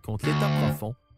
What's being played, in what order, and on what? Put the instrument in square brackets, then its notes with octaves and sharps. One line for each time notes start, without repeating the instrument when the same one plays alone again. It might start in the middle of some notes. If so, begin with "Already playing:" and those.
[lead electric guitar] D2